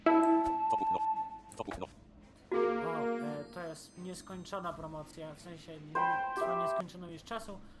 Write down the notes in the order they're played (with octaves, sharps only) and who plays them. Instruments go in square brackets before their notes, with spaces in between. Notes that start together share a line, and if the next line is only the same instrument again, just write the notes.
[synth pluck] E4 [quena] A5
[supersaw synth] A#3 [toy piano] F#4 G#4
[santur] C5 G5 B5
G4 E5